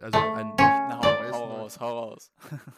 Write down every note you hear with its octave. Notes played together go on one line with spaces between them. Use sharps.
A3
C#4
D5